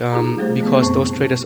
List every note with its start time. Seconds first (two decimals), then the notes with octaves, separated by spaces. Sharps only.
0.12 D#4 F4 G4 G#4 A#5
0.38 G3 A3 G#4 C5
0.60 F3 B3
0.81 F#2 B2 C4 C5 A5 C#6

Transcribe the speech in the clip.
um, because those traders